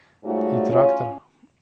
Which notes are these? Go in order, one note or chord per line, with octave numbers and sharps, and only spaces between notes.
G#2 G3 A3 C#4 F4 F#4
C#4 F4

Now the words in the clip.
И трактор.